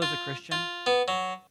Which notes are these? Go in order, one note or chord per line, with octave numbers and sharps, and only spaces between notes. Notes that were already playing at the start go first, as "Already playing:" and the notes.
F4
F4
B3
F#3